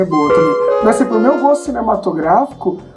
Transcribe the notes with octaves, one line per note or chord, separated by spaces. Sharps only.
C6
G#4 B4
G#4 C#5
F4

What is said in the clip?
é boa também. Mas assim, pro meu gosto cinematográfico,